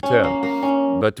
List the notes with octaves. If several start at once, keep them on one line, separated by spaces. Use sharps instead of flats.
C#4
A#3
A#3
C#4